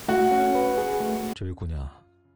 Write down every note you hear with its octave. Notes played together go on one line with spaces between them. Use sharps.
A3 F#4
C#4
B4
G#4
A3